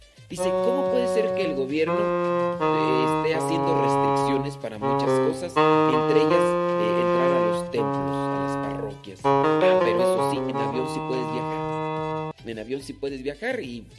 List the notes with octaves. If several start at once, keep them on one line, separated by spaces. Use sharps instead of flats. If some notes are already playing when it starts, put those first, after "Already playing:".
F#3
F3
D#3
C#3
C#3
C3
D#3
D#3
F3
C#3
C#3
D#3
F#3
F3
F#3
C#3
C3
C#3
D#3